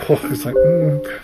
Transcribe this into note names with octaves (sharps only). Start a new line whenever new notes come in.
D4
G4 C5
D4